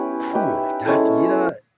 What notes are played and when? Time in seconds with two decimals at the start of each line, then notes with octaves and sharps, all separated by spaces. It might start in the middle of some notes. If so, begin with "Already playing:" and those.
Already playing: B3 C#4 E4 G4 B4
0.33 D#4 G4 B4 E5
0.86 G#3 C#4 E4 A4